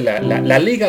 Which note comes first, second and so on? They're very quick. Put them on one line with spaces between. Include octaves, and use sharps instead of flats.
G3 C3 E4 C4